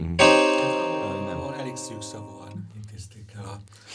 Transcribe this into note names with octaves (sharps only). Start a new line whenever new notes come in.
C4 D#4 G4 C#5